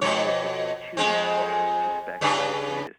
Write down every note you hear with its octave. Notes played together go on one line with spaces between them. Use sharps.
F2 B2 C#5
F2 G#3 C4
G2 C#3 B4